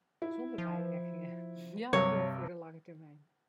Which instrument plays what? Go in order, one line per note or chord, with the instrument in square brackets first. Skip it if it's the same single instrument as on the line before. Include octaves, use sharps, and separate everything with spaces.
[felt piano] E4
[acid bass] F3
[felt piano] G2 C3 [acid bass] F#3 [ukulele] C#5